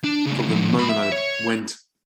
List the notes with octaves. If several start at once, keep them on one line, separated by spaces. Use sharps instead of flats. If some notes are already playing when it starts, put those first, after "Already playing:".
D4
A2 C#3
A2 F3
C#2 B5
E5
C#5